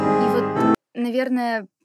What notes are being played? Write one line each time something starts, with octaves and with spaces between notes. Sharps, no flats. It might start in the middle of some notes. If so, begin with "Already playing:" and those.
Already playing: G#2 D#3 G3 C4 G#4
C3 E3 A3 A4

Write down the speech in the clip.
И вот, наверное,